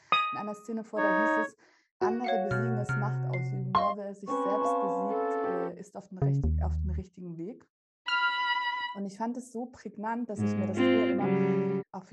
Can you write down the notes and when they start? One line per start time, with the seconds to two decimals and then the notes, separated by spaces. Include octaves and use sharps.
0.12 D#6
0.97 D#4 C#5
2.01 F#4
2.24 C#5 F5 F#5
2.51 B2 F6
2.89 C3 F6
3.33 C7
3.75 D#5 F5 C6 C#6
4.28 C4 C#4 B4 C#6
4.61 F5 A5
5.10 A4
5.44 G4
6.22 C#3
6.44 D#2
8.08 B5 F6
10.37 G#2 G#3
10.75 C4 F4
11.20 C#3 F#3 G3